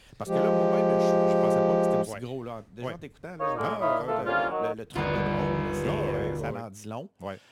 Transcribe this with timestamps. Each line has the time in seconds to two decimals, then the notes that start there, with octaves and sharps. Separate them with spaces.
0.27 F3 G#3 G4
3.40 A#3 D#4 C#5
3.57 D3 G#3 A#3
3.81 D#4 E4 C#5 F5 B5 D#6
4.07 A3 A#3 F4 A4
4.26 C2 D3 A#3 C#4 F4
4.50 D#3 F#3
4.96 G1 D#2 F4 B4 F#5